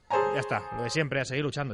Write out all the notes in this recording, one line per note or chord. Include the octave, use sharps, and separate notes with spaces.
G#4 A4 C5 C#5 G#5 A#5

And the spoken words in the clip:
Ya está, lo de siempre, a seguir luchando.